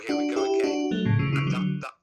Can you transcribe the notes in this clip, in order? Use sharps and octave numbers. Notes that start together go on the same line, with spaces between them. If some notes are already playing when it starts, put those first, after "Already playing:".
D4 F#4
E4 G4
D4 F#4
F#3 A3
A2 C#3
C#3 E3
C#3 E3
D3 F#3